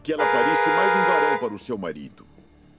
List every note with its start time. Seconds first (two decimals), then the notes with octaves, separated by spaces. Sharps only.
0.19 G#4 A#4 B4 F5